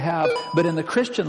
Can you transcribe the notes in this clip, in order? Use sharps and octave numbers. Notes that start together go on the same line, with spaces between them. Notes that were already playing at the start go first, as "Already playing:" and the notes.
B4
A#4
B5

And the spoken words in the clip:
have. But in the Christian